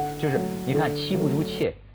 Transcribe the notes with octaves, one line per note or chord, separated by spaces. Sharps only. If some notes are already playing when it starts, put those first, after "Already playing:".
Already playing: D3 F#5
F#3 A3
D3
F#3 A3